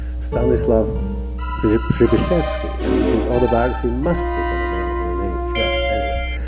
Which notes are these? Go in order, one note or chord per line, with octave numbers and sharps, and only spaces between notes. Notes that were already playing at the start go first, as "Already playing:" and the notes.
G#1 C#2 A2 A4 C#5 D5
D#2 A2
D#1 C2 A2
G3 A#4
B5 E6 F6
D5 D#5 G5 C6
A3 C4 D#4 F#4
G5 A5 E6
D#4 F4 B5
C#5 F5 C7 D7 G7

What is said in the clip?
Stanisław Przybyszewski, and his autobiography must become available in English. Well, anyway.